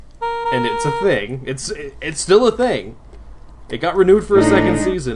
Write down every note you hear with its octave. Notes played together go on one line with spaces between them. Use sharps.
A#4
A#4
A2 G#3 D4 D#4